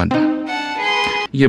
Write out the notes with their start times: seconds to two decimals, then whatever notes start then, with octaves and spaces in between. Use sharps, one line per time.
0.11 C4 D#4
0.47 D4 F#5 A5
0.78 G#4 B4 G#5 C6